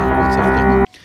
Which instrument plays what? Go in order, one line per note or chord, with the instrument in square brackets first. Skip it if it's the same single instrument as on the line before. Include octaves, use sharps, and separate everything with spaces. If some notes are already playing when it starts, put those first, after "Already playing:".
Already playing: [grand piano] C2
C2
C2
G3